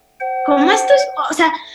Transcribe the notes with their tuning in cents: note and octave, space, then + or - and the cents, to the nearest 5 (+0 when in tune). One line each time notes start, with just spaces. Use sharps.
C5 +0 F#5 +40